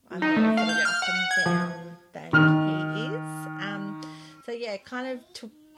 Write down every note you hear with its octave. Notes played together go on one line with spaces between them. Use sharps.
D#4
A3
F5
G6
F6
F#5
F#5
G#6
F3
D#3 F6